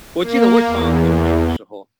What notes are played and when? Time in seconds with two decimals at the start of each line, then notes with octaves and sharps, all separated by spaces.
0.22 A#3
0.66 E2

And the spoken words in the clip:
我记得我上中学的时候。